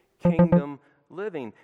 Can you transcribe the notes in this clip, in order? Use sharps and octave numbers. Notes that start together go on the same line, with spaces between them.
F3
F3
F3